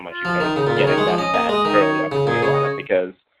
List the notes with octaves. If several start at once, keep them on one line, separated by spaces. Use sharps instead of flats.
F4
F3
D#3
C#3 D#4
A#2 F4
C#3 A#4
D#3 C#5
G#3
F3
C#4 D#5
A#3
G#3 D#5
D#3 D#5
C#5
C#3
A#2 G#4
C#3 C#5
D#5
C#5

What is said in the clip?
much you paid. Getting that bat early up in your lineup because,